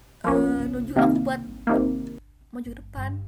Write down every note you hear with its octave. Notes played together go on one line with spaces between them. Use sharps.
F3 A#3 C#4
C3 D#3 A#3
C3 D#3 A#3